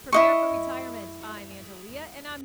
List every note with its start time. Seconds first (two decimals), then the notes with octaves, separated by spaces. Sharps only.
0.13 E4 D#5 C#6